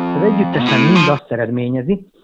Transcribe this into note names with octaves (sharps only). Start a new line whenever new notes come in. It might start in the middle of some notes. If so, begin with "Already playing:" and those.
Already playing: F2
B2
A2
F3